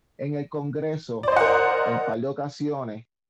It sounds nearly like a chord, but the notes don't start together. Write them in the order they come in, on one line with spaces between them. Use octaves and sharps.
D5 C5 D#5 F#5 A#4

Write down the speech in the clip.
en el Congreso en par de ocasiones